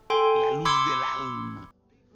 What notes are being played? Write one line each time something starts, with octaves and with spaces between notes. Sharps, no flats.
A4 G5 G#5 C6
B5 C6 D6 E6 G#6 C#7